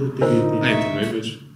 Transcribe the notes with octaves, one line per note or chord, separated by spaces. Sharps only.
D3 D#4 A#4 C5
D2 E5 C#6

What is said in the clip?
do TDT. Ah, eu também vejo.